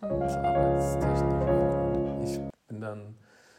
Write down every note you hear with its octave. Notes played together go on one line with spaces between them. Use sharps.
D#5
C#2 C#3 F3 C#5
F5
F5
F5
C#2 C#3 F3 C#5
C#2 C#3 F3
C5
C#2 C#3 F3 C#5
C#2 C#3 F3